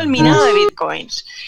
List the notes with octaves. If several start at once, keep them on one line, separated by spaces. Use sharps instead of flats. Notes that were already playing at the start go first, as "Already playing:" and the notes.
D#4
G#4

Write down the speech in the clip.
el minado de bitcoins.